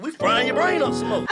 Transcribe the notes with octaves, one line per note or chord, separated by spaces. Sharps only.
B2 G3 A#3 C#4 E4 D5
A4
G#4
G#4
E2 B2 F#3 B3